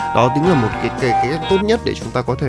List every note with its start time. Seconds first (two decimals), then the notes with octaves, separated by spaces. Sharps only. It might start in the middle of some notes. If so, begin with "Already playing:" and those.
Already playing: A#2 A#3 G5
0.43 B2 B3
1.08 G5
1.41 A#2 A#3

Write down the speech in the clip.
Đó chính là một cái cái cái cách tốt nhất để chúng ta có thể